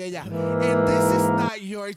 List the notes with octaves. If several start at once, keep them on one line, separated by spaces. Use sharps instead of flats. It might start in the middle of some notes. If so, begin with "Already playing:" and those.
G#2 E3 A#3